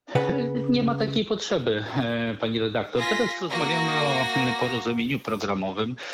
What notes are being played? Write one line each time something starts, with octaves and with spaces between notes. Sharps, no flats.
C#3 B4 F#5
F4 G#5 A#6 B6
A#3 F#4 A#6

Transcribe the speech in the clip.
Nie ma takiej potrzeby, e, pani redaktor. Teraz rozmawiamy o porozumieniu programowym.